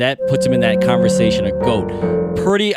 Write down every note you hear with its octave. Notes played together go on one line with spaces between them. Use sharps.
D2 F#3 C5
G1 A#4
F1 C#7